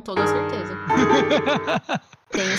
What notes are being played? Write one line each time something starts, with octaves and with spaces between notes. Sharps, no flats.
G2 D#3 G#4 A#4
F#2 D#3 A4
G#4
G4 A4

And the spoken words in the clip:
toda certeza. Tenho